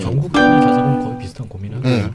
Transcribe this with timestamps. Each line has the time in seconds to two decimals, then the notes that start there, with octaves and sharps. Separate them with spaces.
0.34 B3 D4 G5 D6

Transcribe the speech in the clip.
전국 단위 자사고는 거의 비슷한 고민을 예, 하죠.